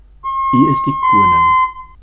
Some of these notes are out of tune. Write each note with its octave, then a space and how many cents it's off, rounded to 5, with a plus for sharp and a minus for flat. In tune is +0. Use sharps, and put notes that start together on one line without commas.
C6 +45
C6 -25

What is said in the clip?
U is die koning